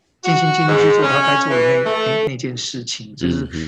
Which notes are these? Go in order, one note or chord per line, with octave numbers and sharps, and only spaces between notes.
F#4
G#2
C#4
E3
A3